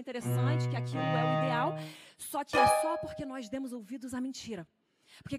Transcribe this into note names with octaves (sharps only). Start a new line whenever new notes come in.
B2
D#3
D5 D#5 G5 G#5